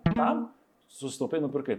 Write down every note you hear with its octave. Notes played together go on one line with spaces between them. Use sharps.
E3
G#3
A#3